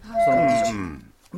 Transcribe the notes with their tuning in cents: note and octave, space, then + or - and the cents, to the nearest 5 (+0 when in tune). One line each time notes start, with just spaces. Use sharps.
F5 -45